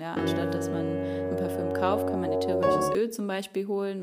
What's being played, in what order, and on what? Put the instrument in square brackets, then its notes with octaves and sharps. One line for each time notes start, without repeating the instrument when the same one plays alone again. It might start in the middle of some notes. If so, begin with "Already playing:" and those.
[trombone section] F#2 [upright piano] E3
[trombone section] D2 D#3 F#3 [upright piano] C#5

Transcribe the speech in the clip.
Ja? Anstatt dass man ein Parfüm kauft, kann man ätherisches Öl zum Beispiel holen.